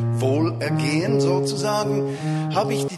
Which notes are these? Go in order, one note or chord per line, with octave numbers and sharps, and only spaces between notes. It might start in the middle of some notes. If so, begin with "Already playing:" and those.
Already playing: A#2
D#3
C#3
C#3
D#3
C#3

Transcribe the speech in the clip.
Wohlergehen sozusagen, habe ich die